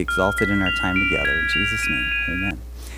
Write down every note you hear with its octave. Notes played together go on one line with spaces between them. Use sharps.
F6
B6
F7
D7
G#6
F7
D#7
D#7